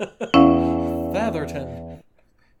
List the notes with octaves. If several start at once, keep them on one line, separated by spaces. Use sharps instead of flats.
E2 C#4 E4 F5